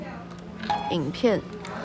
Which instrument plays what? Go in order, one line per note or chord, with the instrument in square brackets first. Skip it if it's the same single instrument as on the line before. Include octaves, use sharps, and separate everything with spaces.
[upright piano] G#5